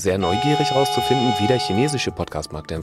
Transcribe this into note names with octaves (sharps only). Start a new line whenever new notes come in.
G#4 F#5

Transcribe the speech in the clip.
sehr neugierig herauszufinden, wie der chinesische Podcastmarkt denn